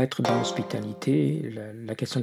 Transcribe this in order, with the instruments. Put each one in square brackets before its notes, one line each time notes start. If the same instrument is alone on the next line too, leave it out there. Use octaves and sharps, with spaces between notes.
[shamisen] F3 G3